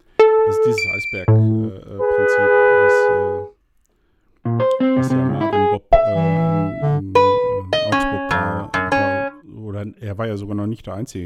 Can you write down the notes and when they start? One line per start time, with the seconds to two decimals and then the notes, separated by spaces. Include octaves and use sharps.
0.19 A4
0.78 D7
1.28 A2
1.99 G#4 B4
4.45 A#2
4.60 C5
4.80 C4
4.97 C3
5.10 C3
5.29 C#2
5.41 E4
5.53 G#4
5.93 E5
6.14 E3
6.82 D3
7.15 B4
7.73 D#5
7.92 C#4
8.31 F2
8.74 F#2
8.92 C#4